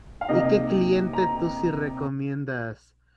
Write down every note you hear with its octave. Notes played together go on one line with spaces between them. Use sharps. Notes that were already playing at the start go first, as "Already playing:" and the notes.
F5
C3 D#3 A#3 D#5
A#5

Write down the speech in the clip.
y qué cliente tú sí recomiendas